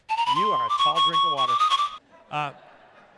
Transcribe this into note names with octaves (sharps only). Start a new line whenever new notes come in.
A5
A#5
B5
C6
D6
C#6
C#6
C#6
C#6
D6
D#6
C#6
D6